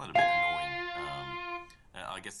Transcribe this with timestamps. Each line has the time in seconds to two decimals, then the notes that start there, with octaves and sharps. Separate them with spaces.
0.15 F4 F5 G#5